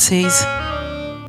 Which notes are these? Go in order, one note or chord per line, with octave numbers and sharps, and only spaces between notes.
C#4
D#4
D4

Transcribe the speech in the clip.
says,